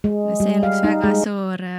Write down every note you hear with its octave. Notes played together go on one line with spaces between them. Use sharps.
G#3
G3
F5
D#4
G#3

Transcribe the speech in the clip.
no see on üks väga suur